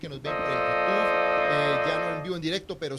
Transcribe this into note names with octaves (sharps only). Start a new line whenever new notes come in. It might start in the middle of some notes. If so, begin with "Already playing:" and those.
F3 A#3 A4 C5 D5 D#5